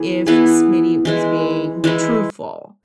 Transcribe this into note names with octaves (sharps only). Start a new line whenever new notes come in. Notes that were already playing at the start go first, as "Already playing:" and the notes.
Already playing: E3 B3 E4 G#4
E3 B3 E4 G#4
E3 G#3 E4
E3 G#3 E4